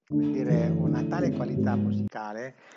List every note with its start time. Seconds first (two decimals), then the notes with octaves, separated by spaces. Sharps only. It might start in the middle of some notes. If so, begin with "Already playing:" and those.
0.10 D3 A3 D4
0.47 F#2 E3 A3
0.84 D3 A3 E4
1.19 C#3 G#3 B3 E4
1.56 G#2 F#3 B3